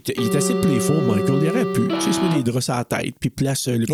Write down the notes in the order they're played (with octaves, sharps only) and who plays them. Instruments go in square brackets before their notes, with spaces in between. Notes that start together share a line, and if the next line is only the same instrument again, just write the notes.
[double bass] F#3 [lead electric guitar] G4
[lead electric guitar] E4 D5